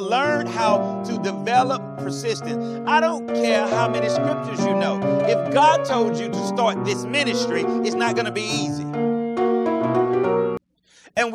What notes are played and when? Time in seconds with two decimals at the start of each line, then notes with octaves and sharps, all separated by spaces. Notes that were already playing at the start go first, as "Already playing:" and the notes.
Already playing: F#3
0.24 A#2
0.59 D5
0.67 G3 E5
1.11 G3
1.54 C#3
1.98 C#3
2.42 A#3
2.85 A#3
3.28 A#3 D5
3.50 C#5
3.71 B2 E5
3.94 D5
4.15 C#3 E5
4.58 G3 D5
5.02 C#3 D5
5.20 D5
5.24 E5
5.45 C#3 D5
5.67 C#5
5.89 A#3 A#4
6.33 G3
6.76 B2
7.19 A#3
7.31 B4
7.41 A#4
7.52 G4
7.63 A#3 F#4
7.92 F#4
8.06 A#2
8.50 D3
8.93 A#3
9.37 A#3 F#4
9.66 E4
9.80 B2 E4
9.95 F#4
10.13 G4
10.23 F#3 A#4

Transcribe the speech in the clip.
learn how to develop persistence. I don't care how many scriptures you know. If God told you to start this ministry, it's not going to be easy. And